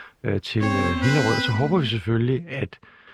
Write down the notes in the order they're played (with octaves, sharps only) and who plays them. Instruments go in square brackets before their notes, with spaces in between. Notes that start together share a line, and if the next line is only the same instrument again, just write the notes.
[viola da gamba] E2 B3 C5 [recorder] C4 [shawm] C#5
[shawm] B4
[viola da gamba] A3